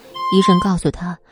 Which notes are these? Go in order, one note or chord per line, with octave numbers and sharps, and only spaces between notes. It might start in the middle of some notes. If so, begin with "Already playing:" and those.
C6